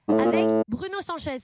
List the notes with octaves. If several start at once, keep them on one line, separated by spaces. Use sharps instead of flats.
G#2
A2
A#2
A2